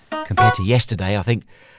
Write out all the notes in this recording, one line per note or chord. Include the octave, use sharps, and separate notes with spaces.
D#4 D#6
F#4 B4 C#6